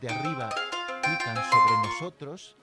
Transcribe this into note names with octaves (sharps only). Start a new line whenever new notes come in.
D#4 G5
C4
C4
D#5
G#4 F5
F4 F5
C4
F4 G5
F4 G5
C4 G#5
F4 C6
A#3 C6
F4 C#6